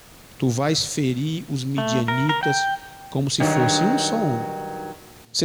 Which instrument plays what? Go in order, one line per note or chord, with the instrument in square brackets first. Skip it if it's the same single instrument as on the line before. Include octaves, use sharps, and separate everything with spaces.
[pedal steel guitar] A3
A#4
A#4
G5
[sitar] G2 D#3 F#3